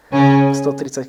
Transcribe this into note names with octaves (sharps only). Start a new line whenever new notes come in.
C#3 C#4